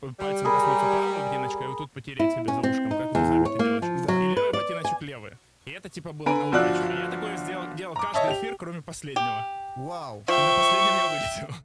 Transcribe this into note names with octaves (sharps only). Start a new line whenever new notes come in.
G3
G#4 A#4 B5
E4
C#4
C4
D#4
E2
C#5
A#3
F3
F#3
B4
D5
G#5
D3 B4 G#5 A#5 B5 D7
G1 F3 F#4 D5 E6 F#6
A#5 D6
C#5 D#5 E5 A5
G4 F7
G4
F3 E5 G5 C#6